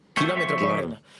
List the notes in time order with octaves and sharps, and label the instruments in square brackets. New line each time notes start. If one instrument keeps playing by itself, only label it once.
[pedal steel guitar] A3 C#4 C#5 E5 G5
F3 E5 C#6